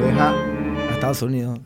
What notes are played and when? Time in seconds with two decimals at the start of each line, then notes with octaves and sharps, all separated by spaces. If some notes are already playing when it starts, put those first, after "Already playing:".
Already playing: D2 D3 F3 G#3
0.16 C5
0.46 D#2 D3 G#3
0.75 D5